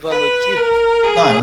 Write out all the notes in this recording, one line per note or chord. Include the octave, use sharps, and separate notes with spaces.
B4
A#4
G#4